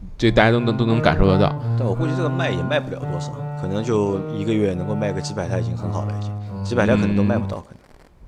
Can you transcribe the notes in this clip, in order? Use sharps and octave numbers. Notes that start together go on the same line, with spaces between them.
A#2
C3
D#3
D3
A#2
C3
D3
D3
D#3
D3
A#2
G#2
G2
F2
G2